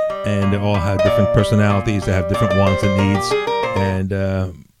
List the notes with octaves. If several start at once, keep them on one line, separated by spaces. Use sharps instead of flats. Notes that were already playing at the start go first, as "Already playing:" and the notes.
Already playing: D#5
G3
A#2
G3
D#5
A#2 D5
G3
A#2
G3
A#2 D5
D5
G3 C5
C5
A#2 A#4
G4
G3 G#4
A#4
A#2 C5
A#4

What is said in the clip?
And they all have different personalities. They have different wants and needs. And uh,